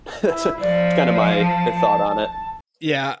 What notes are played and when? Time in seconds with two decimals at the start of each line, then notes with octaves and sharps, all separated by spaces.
0.23 E4
0.60 F3 D5
1.42 A5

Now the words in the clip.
That's it's kind of my thought on it. Yeah,